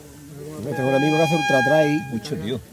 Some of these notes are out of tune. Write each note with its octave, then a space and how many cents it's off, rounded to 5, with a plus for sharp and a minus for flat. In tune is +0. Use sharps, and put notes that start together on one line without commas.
G#5 -35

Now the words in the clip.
Yo tengo un amigo que hace ultra trail Mucho, tío.